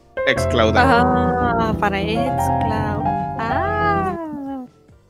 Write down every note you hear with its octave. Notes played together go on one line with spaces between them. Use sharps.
C5
C#5
F1 C5 E5
F1
C3
E2 A#4 C#5
G3
E2
G3
A#1
E3
G3
E2
E3
C3 C#5 F5
F5 G#5
F1
G5 A#5
C3 F5 G#5
G2 G5 A#5
G1
G1
G5
G3 F5 G#5
G3
F2
F1 E5 G5
E3
E3
G3